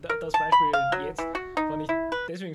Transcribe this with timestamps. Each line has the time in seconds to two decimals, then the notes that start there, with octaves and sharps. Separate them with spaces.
0.09 A#4
0.34 A5
0.52 B5
0.73 F5
0.92 F#3
1.18 E3
1.35 F#4
1.57 D#4
1.89 E4
2.12 B4